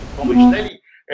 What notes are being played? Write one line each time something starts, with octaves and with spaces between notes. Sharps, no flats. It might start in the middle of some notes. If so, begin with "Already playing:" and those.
C4
F#4
B3